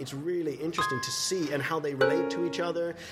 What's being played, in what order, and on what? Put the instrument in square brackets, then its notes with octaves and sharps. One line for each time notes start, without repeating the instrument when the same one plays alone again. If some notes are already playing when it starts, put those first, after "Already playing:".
[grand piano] C6 G#6 [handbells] D#6
[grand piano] C#4 A#4 [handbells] A4 C5 F#6